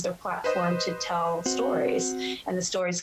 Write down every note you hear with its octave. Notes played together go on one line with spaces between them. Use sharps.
B4 C5 D#5
C4 F#4